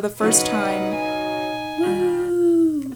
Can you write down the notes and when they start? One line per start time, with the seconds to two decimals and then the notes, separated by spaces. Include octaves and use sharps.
0.21 C#3 F#3 C#4 D#4 B4 F#5
0.96 G#5
1.83 D#3 G3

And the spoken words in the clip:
the first time Woo!